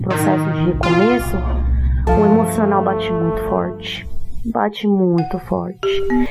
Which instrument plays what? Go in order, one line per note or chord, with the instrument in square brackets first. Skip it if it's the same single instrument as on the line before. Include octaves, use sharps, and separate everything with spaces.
[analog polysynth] D#3
F4
[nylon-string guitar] G2 F3 [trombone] A3 [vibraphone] A4 [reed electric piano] F5 A5
[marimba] F#5
G4
B3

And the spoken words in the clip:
processo de recomeço, o emocional bate muito forte. Bate muito forte.